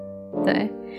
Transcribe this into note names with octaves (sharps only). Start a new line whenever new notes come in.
C#3 F3 A3 D4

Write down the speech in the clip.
对。